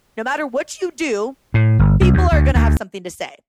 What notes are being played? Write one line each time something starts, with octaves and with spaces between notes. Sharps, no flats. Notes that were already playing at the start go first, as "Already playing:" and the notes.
A2
G1
C2
D#2
D2
D2